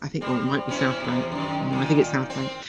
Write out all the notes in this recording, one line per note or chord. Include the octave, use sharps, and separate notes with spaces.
G3 C4
B2 C#4 E4
E2 C3
F#2 D#3
A#2 D#3
C4